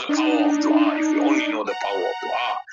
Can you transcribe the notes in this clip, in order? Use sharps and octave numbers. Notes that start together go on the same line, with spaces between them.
D4 D#4
F#5 A#5